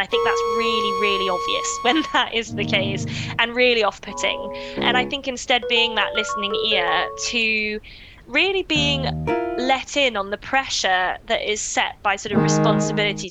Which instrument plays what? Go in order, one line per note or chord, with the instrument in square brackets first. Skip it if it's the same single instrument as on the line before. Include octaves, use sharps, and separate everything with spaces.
[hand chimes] A#4 [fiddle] C#6
[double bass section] G#1 A2 C3 D#3 A#3
[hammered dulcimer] B3 G#4 C#5
[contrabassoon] C#2
[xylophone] B4
A5
D5
F6
C#6
A4
C#5
C#6
E7
F#7
[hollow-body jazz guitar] D#2
E4 F4 A#4
[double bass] D#3 G#3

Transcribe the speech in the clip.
I think that's really, really obvious when that is the case and really off-putting. And I think instead being that listening ear to really being let in on the pressure that is set by sort of responsibility